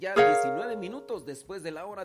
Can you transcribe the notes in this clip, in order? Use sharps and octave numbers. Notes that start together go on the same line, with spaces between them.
G#4 A#4 C#5 F5